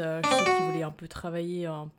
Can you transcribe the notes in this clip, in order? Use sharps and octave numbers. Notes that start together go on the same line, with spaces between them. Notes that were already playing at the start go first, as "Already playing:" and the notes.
D4
C4
D5
F#4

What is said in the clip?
Euh, je sais qu'ils voulaient un peu travailler,